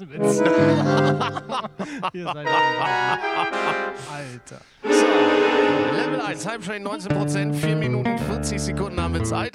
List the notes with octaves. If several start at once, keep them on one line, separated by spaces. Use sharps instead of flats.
C#3 E3 G#3
D#4 E4 B4
G#2 D3
G4 C5 F5
D#4 A#4 B4 A#5
G3 F#4 F#5 G#5 A#5 B5
E4 G4 G#4 G5
G3 G#3 C4 F4 G4 G5
B3 C4 D4 D#4 G#4 A4
D3
D#3
B2
A#3
D2
E2
A2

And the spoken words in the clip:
ein Witz. Ihr seid doch unglaublich. Alter. So, kann Level man 1, Hype Train 19%, 4 Minuten 40 Sekunden haben wir Zeit,